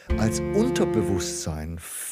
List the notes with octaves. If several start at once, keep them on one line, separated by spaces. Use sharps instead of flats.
D2 F3